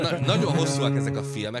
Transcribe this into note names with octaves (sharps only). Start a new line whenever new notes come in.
C#3